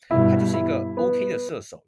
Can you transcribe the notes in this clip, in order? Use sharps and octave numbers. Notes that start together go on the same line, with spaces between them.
G2 B2 E4
E4
B3